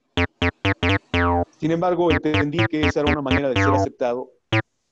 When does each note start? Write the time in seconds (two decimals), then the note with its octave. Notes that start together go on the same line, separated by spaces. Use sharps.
0.17 F2
0.42 F2
0.65 G2
0.83 F2
0.89 G2
1.14 F2
2.10 F2
2.34 G2
2.59 A2
2.83 F2
3.07 E2
3.31 F2
3.56 G2
4.52 A2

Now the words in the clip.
Sin embargo, entendí que esa era una manera de ser aceptado